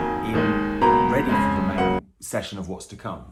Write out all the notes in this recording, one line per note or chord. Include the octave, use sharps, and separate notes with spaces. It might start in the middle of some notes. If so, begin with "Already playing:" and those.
Already playing: F2 D#3 F#3 A#3 G#5
D#2 D#3 G#3
C#2 B2 F#3 A#3 A#5
F2 C#3 G#3
C#3 F#3 A#3 F#5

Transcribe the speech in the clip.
in ready for the main session of what's to come.